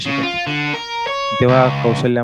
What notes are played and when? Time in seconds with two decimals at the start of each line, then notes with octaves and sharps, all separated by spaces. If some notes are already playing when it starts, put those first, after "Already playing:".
0.06 C#3
0.23 F4
0.47 D3
0.74 A#4
1.07 C#5
1.48 C#2